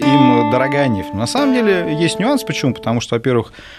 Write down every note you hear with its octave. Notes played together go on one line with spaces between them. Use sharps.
D4
A3